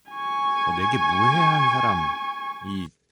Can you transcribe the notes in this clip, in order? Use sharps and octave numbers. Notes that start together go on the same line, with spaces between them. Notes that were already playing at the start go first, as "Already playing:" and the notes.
G#5 C#6